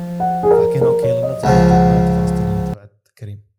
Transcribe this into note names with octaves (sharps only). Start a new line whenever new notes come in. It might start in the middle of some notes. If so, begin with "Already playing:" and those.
Already playing: F3
F#5
G#4
A#4
A#4
C#5
D#5
C#2 C#3 F3 F#5
F#5